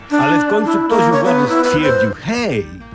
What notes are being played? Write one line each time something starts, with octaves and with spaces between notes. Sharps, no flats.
D4
E4
A#3
C#5
B3
E4
B4
C5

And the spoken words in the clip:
Ale w końcu ktoś u władzy stwierdził, hej,